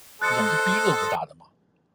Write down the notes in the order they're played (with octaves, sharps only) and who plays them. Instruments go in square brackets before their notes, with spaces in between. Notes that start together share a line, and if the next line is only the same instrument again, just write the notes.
[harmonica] A4 C5 D#5 [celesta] F#6 A6 C#7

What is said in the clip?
你知道是逼俄国打的嘛？